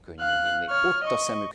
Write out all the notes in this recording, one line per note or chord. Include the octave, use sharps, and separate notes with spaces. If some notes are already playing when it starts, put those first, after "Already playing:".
F5 F#6
C#5 F6
D#5 C#6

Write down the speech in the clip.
könnyű hinni. Ott a szemük